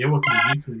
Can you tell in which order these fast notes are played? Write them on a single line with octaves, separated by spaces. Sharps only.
C6 F5 G#5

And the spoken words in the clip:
eu acredito